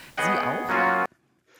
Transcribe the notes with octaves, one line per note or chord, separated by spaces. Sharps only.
B3 G#4 C#5 D#5 F#5 G5
F#3 A#3 C#4 F4 F#4